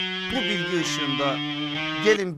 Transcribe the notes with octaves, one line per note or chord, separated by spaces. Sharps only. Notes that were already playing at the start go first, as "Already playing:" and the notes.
Already playing: F#3
F3
D3
D#3